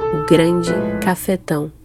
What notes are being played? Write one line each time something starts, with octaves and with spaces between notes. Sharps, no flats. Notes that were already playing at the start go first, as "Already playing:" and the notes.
Already playing: A4
A2 F3 G#3 B4